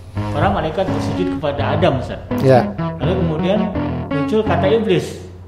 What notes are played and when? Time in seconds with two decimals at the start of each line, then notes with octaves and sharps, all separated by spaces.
0.17 G#2
0.88 G#2 C#4
1.59 G#2
2.31 G#2 B3
2.55 G#3
2.79 E3
3.02 E2 B2 D3
3.21 E3
3.39 F#3
3.56 F#3
3.74 E2 B2 D4
4.11 C#4
4.46 F#2 C#3 C#4
4.64 D4